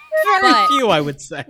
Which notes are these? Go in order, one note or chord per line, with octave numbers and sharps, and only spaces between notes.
D#5
C#6
D#6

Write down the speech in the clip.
Very but- few, I would say.